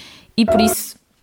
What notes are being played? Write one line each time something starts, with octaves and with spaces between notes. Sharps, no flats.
E5
F5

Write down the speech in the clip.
e por isso,